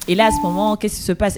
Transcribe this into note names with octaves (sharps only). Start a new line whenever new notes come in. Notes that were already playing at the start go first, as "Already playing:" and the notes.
D4 A5